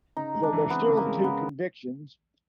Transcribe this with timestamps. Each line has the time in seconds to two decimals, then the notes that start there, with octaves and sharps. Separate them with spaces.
0.17 C#3 D#4
0.35 G#3
0.43 D4
0.53 E3
0.70 B3 C4
0.88 C#3
0.97 A#3
1.06 G#3
1.24 C#3 B3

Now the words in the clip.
So there's still two convictions.